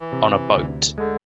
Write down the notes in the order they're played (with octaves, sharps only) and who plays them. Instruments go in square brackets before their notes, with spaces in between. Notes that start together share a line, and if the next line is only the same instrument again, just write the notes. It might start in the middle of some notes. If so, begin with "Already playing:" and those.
Already playing: [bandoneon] E3
[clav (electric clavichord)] C3
D2
[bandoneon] D3 [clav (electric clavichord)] G#3